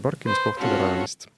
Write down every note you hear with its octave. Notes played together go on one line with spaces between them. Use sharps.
B4 C5
C4 C#4 F4 F#4 A4 C#5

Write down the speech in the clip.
parkimiskohtade rajamist.